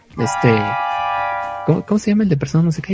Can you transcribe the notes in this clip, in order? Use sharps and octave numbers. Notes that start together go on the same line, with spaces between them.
D5 F5 G5 G#5 B5 D6